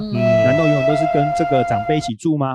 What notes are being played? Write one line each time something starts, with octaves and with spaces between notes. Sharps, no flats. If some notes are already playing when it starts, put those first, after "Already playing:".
E5
F5